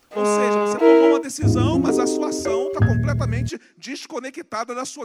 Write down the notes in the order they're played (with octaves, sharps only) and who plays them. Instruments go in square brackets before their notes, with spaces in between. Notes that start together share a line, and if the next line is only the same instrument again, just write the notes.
[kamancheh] G#3
E4 A#4
[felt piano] A1 E2 G#2 F4
F3 C4 C#4 F4
C4 D#4 F#4 G4 A4
G4 C#5 C7
D#1 A#1 G#6